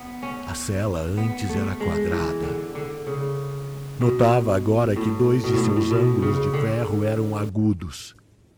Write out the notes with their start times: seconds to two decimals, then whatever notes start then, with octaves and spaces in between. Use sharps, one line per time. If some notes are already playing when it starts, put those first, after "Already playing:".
Already playing: B3
0.22 C#4
1.17 B3
1.49 A3
1.80 G#3
2.11 E3
2.43 D3
2.75 D3
3.07 C#3
4.01 B2
4.96 A2
5.44 B2
5.54 A2
5.76 A2
5.91 B2
6.22 C#3
6.54 D3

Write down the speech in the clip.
A cela antes era quadrada. Notava agora que dois de seus ângulos de ferro eram agudos,